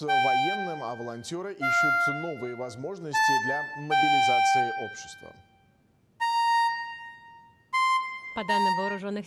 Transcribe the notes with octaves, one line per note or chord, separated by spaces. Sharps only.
G5
F5
A5
G5
A#5
C6
A#5